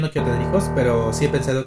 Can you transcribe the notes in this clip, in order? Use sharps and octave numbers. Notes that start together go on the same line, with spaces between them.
D#1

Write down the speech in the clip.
no quiero tener hijos, pero sí he pensado